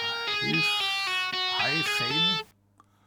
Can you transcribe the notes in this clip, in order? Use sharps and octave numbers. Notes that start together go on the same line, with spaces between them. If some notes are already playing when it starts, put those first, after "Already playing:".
Already playing: A#4
G#4
G#4
G4
F#4
F#4
G4
G#4
A4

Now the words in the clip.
Hilf. Hi, Fame.